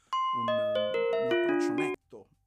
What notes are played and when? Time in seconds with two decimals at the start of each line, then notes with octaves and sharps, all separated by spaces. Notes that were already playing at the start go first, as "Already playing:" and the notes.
0.13 C6
0.48 D#5
0.75 C5
0.94 A#4
1.13 E5
1.31 F4
1.49 D4
1.78 F#4